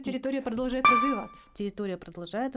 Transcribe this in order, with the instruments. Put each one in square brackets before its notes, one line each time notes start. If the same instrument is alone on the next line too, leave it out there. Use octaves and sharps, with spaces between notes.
[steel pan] D6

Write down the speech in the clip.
территория продолжает развиваться? Территория продолжает